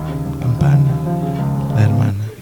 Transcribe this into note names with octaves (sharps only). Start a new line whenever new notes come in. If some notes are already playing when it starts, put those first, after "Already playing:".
Already playing: D#2
C#3
D#2
D#2
F3
D#2
D#2
F3
C#3
C#2
C#2
C#2
B3